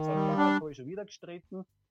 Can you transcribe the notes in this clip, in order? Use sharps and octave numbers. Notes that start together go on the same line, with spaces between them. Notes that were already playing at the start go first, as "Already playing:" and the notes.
Already playing: D#3
G3
D4